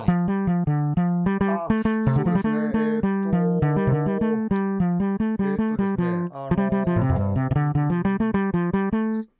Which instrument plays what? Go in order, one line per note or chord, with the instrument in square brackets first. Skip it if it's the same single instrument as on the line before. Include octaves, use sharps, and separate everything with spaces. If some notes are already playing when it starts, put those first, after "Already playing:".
[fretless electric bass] F3
G3
F3
D3
F3
G3
G3
A3
A3
C3
D3
F3
G3
A3
A3
G3
F3
D3
G3
C3
D3
G3
A3
G3
F3
G3
A3
G3
A3
G3
F3
F3
G3
G3
F3
A2
C3
F2
G2
C3
C3
D3
D3
F3
G3
A3
G3
F3
G3
A3